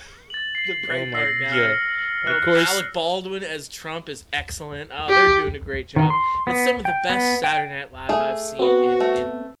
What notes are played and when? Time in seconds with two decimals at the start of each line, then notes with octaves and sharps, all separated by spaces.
0.30 A6 F#7
0.55 C7
1.15 E6 A#6 C7
1.52 F6 A#6 C#7
2.27 F#6
5.09 G4
5.96 D#3
6.10 C6
6.47 B3
6.85 G5
7.10 B3
7.44 G5
8.09 A3 G#4
8.59 B3 C4 F#4
9.00 A3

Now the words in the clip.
the Oh Breitbart guy. yeah. And Oh, of course Alec Baldwin as Trump is excellent. Oh, they're doing a great job. It's some of the best Saturday Night Live I've seen in in